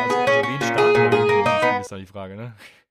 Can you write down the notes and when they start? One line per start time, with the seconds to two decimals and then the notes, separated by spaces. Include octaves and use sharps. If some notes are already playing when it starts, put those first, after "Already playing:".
Already playing: B3
0.10 G#4
0.27 C#4
0.43 C#4
0.61 A#2
0.78 G#4
0.95 A#2
1.12 G#4
1.29 A#3
1.46 D#4
1.62 B3